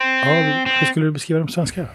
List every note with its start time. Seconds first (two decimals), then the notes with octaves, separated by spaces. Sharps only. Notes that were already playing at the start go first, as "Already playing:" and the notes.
Already playing: C4
0.66 C4